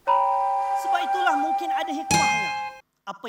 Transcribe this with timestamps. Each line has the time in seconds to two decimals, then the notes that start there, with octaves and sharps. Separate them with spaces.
0.07 C#5 G5 A#5 B5
2.11 C5 G#5